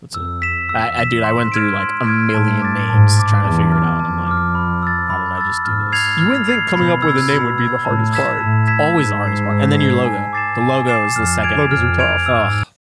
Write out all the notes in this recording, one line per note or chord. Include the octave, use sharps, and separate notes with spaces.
F2 E6
B6 E7
E2 E6
B6 E7
G#2 C6
F6 G#6 D7
C6
F6 G#6 D7
A2 A5
D6 A6
G#2 A5
D6 A6
E2 A5
D6 F6
F2 A5
D6 F6
B5
E6 A6
B5
E6 A6
G#2 F6
G#6 C7 F7
A2 F6
G#6 C7 F7
B2 B5
E6 G#6
B2 B5
E6 G#6
A2 A5
E6 G#6 B6 E7
A2 A5
E6 G#6 B6 E7
G#2 E6
G#6 C7
E6
G#6 C7
G#5
D6 A6 C7 E7
G#5
D6 A6 C7 E7
F2 F6
G#6 D7 F7
F2 F6
G#6 D7 F7
G#2 E6